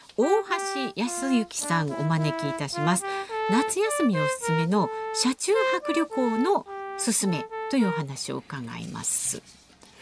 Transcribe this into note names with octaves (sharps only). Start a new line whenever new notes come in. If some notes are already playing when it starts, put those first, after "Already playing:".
G4
G4
F4
D4
E4
E4
F4
G4
A4
D5
C5
A#4
A4
C5
D5
A4
G4
A4
A4
A#4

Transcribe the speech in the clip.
大橋康之さんお招きいたします。夏休みおすすめの車中泊旅行のすすめというお話を伺います。